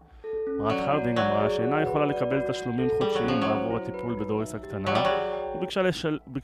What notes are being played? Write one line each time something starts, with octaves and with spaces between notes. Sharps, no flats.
A4
C#4
F#3 D5
F#4
F#3 D5
G#4
F#5
B4
D5
F#4
F#4
A4
G3 G#4
F#3
F3 C#4
F#3
C5
E4
B4
D#4
E5
G4
F#3 D5
G3
F#3 G#4
G5